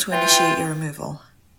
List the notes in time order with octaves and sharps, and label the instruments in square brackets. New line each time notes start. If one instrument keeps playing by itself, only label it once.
[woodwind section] E3 G5 [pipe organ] F4